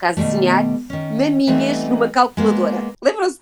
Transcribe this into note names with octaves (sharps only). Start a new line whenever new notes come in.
B2 D#3 F3 G3 A3
D#3 C#4
E3 G3 A3 B3 C4 D#4
G#3 A#3 B3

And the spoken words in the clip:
caso desenhar, maminhas numa calculadora. Lembram-se